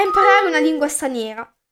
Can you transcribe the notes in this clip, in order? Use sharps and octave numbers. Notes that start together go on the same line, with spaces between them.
D#6
E6
B4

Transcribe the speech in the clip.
imparare una lingua straniera